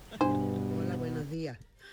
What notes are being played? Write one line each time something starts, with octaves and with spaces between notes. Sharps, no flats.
G2 B2 D4 C5